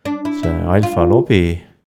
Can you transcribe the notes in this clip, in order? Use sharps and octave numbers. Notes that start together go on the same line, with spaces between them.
D4
E4
E4
F4